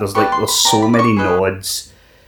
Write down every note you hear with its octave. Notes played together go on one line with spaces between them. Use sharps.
G4 B4 D5 C#6
C6
B5
G4 B4 D5 A#5
B5
D6
C#6
G#4 B4 D#5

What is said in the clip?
There's like there's so many nods